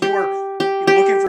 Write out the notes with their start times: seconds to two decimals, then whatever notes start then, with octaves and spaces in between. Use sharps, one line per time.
0.02 G4
0.60 G4
0.87 G4